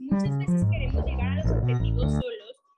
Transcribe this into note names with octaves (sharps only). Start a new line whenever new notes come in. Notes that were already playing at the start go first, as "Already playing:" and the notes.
G3
C#3
F3
G#2
E1
D2
C2
F#2
A1
B2
A1
D2